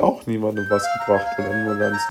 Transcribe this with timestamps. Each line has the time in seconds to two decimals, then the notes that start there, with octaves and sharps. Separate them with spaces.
0.56 G6
0.69 E6
0.82 F5
0.99 A#5
1.13 G#6
1.25 F5
1.38 C#5
1.50 G#6
1.67 E6
1.80 G6
1.92 A#5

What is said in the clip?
auch niemandem was gebracht oder nur ganz